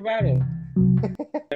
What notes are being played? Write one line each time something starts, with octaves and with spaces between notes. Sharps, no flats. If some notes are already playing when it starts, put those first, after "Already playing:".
C2 C3 E3
C2 C3 F#3